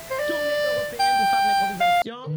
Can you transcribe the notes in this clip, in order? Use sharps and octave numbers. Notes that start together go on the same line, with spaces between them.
C5
D5
G5
F5